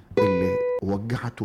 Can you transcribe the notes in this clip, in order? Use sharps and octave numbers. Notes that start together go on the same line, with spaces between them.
B4